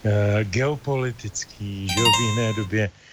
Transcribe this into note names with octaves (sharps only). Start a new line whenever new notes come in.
G5
C5
A#5
C5